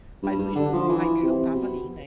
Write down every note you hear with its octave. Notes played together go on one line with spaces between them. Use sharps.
G2
G2
D3
F3
E3
C3
B2